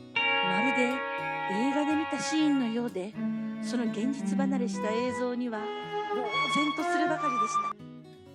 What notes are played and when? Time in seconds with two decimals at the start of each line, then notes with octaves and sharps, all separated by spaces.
0.16 C#4 A#4
3.16 A3
4.22 G3
4.75 B4
5.56 G#4
6.27 C#6
6.80 F4
7.19 D6